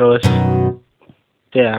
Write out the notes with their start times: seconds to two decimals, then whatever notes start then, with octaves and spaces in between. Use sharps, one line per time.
0.23 F#2 B2 D#3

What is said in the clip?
harus ya